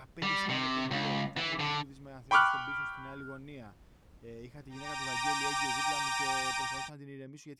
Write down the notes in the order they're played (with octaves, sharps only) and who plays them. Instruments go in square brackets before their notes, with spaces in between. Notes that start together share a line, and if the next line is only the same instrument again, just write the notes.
[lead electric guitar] G3
C3
C#2
E3
D3
[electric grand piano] G5 B5 C#6 D6 F6 F#6
[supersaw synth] G5 A#5 D6 A#6 D#7